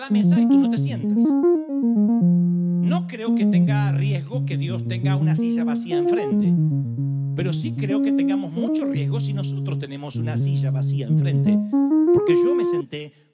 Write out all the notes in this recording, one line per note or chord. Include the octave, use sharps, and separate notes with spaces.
G#3
F3
A#3
C#4
A#3
C#3
A#2
G#3
A#3
D#4
C#4
F4
D#4
C#4
A#3
G#3
A#3
F3
A#3
G#3
F3
C#3
C#3
C#3
A#2
A#2
C#3
D#3
A#3
F4
F4
G#4
G#3
F3
D#3
C#3
A#2
C#3
C#3
D#3
A#2
C#3
C#4
A#3
D#4
C#4
C#3
A#2
A#2
C#3
D#3
C#3
C#3
G#3
C#4
D#4
F4
G#4
F4